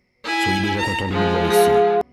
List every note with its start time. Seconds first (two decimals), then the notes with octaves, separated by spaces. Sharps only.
0.24 E4 G#5
0.79 A#5
1.11 F3 G#3
1.50 G#4 F5